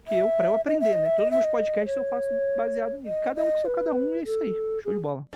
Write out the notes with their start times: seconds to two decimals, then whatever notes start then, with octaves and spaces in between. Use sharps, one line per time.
0.07 E5
0.67 D#5
0.80 E5
0.93 D#5
1.06 E5
1.19 D#5
1.31 E5
1.44 D#5
1.86 C#5
3.05 D#5
3.36 D#5
3.65 B4
4.25 A4
4.85 G#4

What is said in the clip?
que eu para eu aprender, né? Todos os meus podcasts eu faço baseado nisso. Cada um com seu cada um e é isso aí. Show de bola.